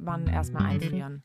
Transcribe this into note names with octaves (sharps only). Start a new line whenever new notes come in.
C#3
E2
B2
G2 G3
F#3
D3
E3
F#3